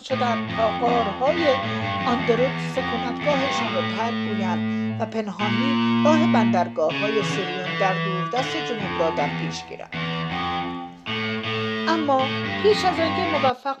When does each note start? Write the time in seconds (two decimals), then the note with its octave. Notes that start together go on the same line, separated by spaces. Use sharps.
0.11 A2
0.49 F2
0.87 F2
1.27 F2
1.37 G2
1.63 A2
1.82 G2
2.00 F2
2.19 E2
2.38 E2
2.76 F2
3.21 E2
3.30 F2
3.39 G2
3.54 A#2
3.64 A2
5.40 A#2
6.91 C#3
7.22 E3
7.30 D3
7.66 E3
8.38 E3
8.42 D3
8.80 F2
9.18 E2
9.94 E2
10.31 F2
11.07 A2
11.45 A2
12.20 A2
12.45 G2
12.71 F2
12.96 G2
13.23 G2
13.34 A2